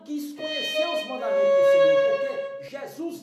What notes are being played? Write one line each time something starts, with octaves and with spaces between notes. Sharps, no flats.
D#5
C#5